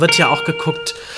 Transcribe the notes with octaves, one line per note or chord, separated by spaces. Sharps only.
A#4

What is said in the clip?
wird ja auch geguckt,